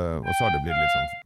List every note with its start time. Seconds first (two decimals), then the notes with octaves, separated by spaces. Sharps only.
0.25 G5
0.69 F5